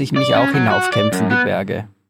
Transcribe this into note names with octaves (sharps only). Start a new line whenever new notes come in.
D5
C#4
F#3
F#4
D5
F#2
B3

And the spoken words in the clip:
ich mich auch hinaufkämpfen, die Berge.